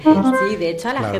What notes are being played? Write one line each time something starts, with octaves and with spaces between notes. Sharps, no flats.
D#4
G3
C4
C5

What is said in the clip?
Pues Sí, de hecho a la Claro.